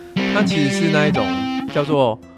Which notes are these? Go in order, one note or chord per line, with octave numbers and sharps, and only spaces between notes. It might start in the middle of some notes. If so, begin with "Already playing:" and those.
G3 C4
G3
C4 G5
C#3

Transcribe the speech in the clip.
它其实是那一种叫做